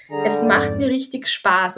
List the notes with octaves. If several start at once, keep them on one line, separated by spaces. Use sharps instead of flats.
D3 G3 G#4 A#5
F2 G#2 D5